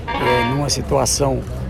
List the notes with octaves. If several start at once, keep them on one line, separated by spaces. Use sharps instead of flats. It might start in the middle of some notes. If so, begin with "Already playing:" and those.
A#3
C#4
B2
A#3